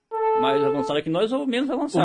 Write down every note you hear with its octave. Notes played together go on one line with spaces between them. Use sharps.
A4